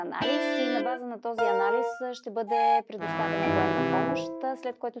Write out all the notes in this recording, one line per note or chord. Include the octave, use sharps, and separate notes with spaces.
D4 E4 C5
A#4 F5 F6
G#5
G#1 E3
G2 D#4 D7
C3 G4
E4 C5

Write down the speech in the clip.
анализ и на база на този анализ ще бъде предоставена военна помощ, след което